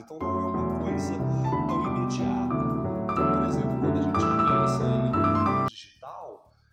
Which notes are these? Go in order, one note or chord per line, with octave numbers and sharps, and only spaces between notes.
F#2 F#3 A3 C6
E2 B2 F#3 A3
F#2 D3 G3
C2 C3 E3 G3
A5
E2 D3 A3 B5
C6
C2 B2 G3 D6
E2 B2 G3
D2 C3 E3 D6
A2 F#3 A3
D6
E2 D3 F#3 A3 E6
D2 C3 E3 G3
F#2 D3 A3
A2 E3 G3 D6
E6
D6
E6
C2 C3 F#3 A3 D6
C2 B2 A3
G2 E3 A3 E6
D6
C6
C3 G3 D6